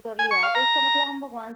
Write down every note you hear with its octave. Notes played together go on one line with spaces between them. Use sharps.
G#5
C#6
F5
A#5